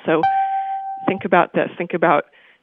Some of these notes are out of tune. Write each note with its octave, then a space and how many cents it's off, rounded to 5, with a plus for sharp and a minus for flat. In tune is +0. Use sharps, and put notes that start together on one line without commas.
G5 -15